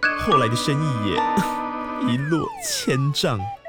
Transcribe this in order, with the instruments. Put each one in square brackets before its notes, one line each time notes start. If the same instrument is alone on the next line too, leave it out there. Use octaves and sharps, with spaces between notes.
[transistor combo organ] D4 D#5 C#6 [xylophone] F#6 G#6 E7
[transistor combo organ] B3 D4 D#4 [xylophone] D6
[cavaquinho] A#4 A5